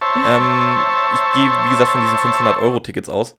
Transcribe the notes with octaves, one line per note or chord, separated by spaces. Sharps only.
C5 C#5 E5 A5